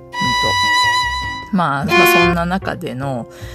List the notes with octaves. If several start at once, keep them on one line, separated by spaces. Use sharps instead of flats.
B5
F4 F#4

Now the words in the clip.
うんとまあ、まあ、そんな中での、